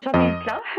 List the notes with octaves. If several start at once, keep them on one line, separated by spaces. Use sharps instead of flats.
F2 D#5